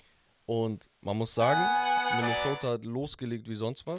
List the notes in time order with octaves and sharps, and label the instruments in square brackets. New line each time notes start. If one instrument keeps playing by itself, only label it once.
[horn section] B3 F#5 [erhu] G#5
[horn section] F#3 B3 D5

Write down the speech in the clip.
Und man muss sagen, Minnesota hat losgelegt wie sonst was.